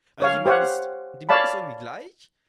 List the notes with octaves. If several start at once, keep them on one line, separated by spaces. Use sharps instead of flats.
C#5 F5
G4 C5 C#5 F5 F#5
C#5 D5 F5 A5 B5